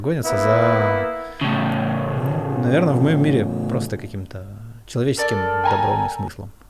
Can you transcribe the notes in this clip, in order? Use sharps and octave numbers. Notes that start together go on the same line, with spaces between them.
A#3 B3 E4
A2 C#3
A4 A#4 D5
G5 G#5 A#5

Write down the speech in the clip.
гонятся за, ну, наверное, в моем мире просто каким-то человеческим добром и смыслом,